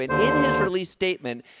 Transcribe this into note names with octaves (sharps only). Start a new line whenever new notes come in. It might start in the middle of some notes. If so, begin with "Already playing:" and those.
D#2 D3 C5